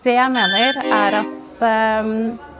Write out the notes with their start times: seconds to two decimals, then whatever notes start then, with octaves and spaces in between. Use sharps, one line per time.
0.36 G6 A6
0.82 C4 D#4 G4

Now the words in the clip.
Det jeg mener, er at ehm,